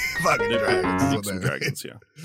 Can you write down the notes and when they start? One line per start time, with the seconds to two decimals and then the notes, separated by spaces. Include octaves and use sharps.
0.16 A#6
0.28 F6
0.39 A#4
0.53 C#5
0.67 F#4
0.84 F#2
1.01 C#3